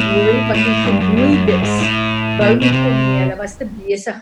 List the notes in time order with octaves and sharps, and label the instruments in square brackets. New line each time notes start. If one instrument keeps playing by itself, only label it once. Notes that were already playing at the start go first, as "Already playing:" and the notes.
Already playing: [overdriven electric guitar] A2
A2
G2
F#2
G2
F#2
F#2
G#2
A2
A#2
B2
C3